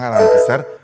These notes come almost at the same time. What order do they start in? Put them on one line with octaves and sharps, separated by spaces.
E5 D#5 A4 B4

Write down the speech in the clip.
garantizar